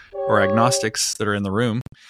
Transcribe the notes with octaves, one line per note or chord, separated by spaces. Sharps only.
G4 C#5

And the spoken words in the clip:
or agnostics that are in the room